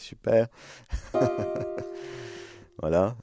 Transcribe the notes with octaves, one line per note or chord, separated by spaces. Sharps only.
F4 G4 D#5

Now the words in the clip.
super. voilà,